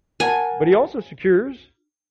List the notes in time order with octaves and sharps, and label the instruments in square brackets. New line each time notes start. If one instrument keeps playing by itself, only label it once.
[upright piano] A#4 F#5 A5 [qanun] G#5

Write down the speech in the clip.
But he also secures